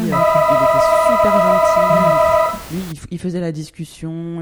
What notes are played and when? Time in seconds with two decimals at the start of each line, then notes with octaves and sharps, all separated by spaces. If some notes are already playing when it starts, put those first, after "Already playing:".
0.12 D#5 E5 B5